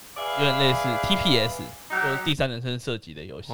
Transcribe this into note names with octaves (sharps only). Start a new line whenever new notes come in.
G#4 B4 D5 E5 F5
F#3 D#4 G4